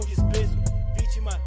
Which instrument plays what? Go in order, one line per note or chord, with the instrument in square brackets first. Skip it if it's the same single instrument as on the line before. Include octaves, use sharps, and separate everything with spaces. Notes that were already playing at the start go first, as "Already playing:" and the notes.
[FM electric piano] G1 E2 G#2 E5